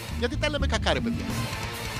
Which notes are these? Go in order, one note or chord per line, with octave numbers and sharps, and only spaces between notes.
D#2
A1
D2
G2
A#3
F#2
A#2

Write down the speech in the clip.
γιατί τα λέμε κακά, ρε παιδιά;